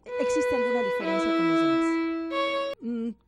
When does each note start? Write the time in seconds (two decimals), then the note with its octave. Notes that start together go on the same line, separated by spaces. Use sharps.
0.10 B4
1.03 E4
2.32 C#5